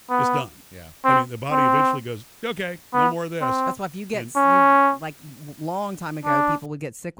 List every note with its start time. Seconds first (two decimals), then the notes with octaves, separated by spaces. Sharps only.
0.10 B3
1.05 C4
1.52 C4
2.94 B3
3.42 C4
4.36 C#4
6.25 D4